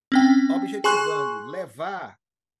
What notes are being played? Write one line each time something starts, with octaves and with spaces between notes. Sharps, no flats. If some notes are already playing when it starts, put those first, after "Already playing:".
C4 C#4 G5
G#4 G#5 C6 C#6 F#6